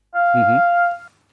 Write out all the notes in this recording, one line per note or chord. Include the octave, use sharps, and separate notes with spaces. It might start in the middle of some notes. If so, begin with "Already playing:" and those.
F5